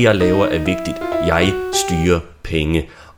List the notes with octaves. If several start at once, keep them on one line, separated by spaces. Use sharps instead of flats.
D#4
E4
F4
E4
F#4
G4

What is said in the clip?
jeg laver, er vigtigt. Jeg styrer penge.